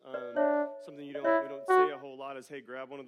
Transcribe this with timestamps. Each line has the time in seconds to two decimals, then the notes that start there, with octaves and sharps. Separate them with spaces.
0.14 B4 D5
0.36 D4 C#5 E5
1.15 D5
1.24 E4 C#5 E5
1.69 F#4